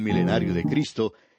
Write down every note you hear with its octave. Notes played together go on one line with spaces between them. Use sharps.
F2 C3 F3 G#5
D#3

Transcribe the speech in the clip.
milenario de Cristo,